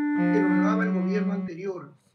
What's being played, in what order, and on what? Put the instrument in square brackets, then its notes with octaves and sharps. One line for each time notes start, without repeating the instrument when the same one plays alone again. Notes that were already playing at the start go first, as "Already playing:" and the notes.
Already playing: [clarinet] D4
[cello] F3
F#3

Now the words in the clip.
que nos daba el gobierno anterior.